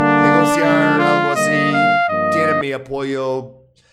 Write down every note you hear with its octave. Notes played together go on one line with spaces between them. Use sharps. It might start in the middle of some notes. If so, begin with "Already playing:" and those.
Already playing: D3 G3 A#3 D4
D3 F3 G#3 D4
F4
D3 G3 A#3 D#5
F5
G2 F3 A#3 D#5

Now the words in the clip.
negociar algo así, tienen mi apoyo